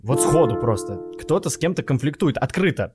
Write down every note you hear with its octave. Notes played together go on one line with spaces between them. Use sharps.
D#4 F4 A4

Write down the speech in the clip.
Вот сходу просто. Кто-то с кем-то конфликтует открыто.